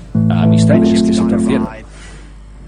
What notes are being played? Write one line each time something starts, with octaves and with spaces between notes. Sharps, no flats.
A2 E3 A3
A2 E3 A3
F#3 A3 C4 F4